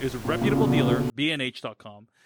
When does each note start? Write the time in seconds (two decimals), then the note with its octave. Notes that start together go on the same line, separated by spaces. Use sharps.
0.25 A#2
0.41 A#2 C#3
0.56 B2 D3
0.67 B2 D3
0.77 A#2 C#3
0.87 B2 D3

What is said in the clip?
It was a reputable dealer, bnh.com,